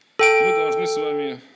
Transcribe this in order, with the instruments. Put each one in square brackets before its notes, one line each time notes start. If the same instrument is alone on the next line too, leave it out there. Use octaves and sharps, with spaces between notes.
[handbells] A4 G5 D7